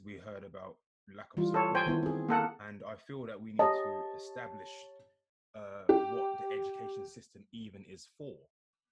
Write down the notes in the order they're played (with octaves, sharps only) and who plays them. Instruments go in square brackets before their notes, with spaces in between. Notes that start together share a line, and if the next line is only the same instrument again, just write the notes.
[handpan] E3 G3 F4
[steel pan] A4 C#5
C5 G5 G#5
[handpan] D#3 B3 E4
C4 G#4
[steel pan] A#3 A4 F#5
[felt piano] G4 C#5 A5 [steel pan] D#5
[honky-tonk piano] G4